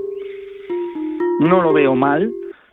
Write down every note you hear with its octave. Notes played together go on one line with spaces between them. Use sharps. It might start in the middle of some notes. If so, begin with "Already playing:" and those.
Already playing: G4 G#4
F4
D#4
F4
F4
G4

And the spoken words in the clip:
No lo veo mal.